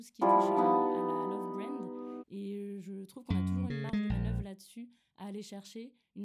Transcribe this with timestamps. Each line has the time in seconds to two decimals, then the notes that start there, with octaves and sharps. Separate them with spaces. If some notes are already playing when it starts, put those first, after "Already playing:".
0.21 F3 G3 E4 F4
0.56 B3 D#4 F#5 A5
3.30 F#2
3.70 C#3
3.93 G#3
4.09 A#1